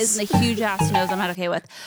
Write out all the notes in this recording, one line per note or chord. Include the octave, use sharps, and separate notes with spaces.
G2 D#3 F#3 G5 A5
G#2 D#3 F#3 G#5 A#5
G5 A5
F#5 G#5